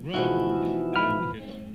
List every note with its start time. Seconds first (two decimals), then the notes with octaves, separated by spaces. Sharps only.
0.14 B2 E3 F3 D#4 F4 F#4 E5
0.96 B5 F6